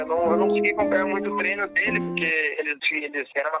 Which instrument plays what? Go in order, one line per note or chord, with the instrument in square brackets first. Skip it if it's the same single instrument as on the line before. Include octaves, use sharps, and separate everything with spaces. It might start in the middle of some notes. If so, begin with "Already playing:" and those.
Already playing: [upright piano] C4
F4
[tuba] G#3 [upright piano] E4
[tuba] G#3 [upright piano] D4
[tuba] F3 [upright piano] C4